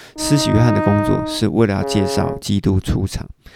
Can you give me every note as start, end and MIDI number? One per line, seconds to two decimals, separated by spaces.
0.18 1.39 63
1.79 2.33 49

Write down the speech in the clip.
施洗约翰的工作是为了要介绍基督出场。